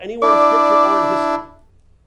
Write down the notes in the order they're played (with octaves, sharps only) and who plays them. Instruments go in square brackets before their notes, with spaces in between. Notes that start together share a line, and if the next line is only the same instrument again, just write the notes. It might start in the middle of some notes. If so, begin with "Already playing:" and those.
[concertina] D4 E4 [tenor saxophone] D5